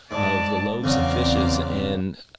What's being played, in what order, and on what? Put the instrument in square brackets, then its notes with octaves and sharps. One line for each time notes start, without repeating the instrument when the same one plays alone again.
[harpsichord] G#2 [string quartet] D5 A5
[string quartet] E2 [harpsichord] C#3 F#3 [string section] C4 D5 F5